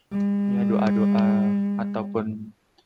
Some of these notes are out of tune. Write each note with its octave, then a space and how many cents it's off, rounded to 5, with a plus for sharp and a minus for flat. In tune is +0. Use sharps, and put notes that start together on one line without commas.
G3 +45